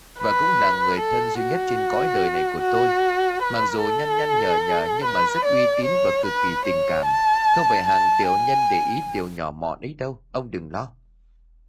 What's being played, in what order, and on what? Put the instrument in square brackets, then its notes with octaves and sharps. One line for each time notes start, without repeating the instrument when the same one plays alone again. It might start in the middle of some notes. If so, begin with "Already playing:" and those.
[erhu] B4
A4
F#4
F#4
B4
A4
B4
D5
C#5
B4
C#5
A5
A5
G#5